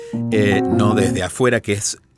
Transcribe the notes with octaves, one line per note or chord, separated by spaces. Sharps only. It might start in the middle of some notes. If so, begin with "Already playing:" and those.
Already playing: A#4
A#2
C4
C4 F#4
A#2 F4
C4 F#4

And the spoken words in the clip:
eh, no desde afuera, que es